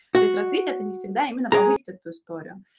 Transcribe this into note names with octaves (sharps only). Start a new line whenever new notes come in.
F#4
G#3 G#4 A#5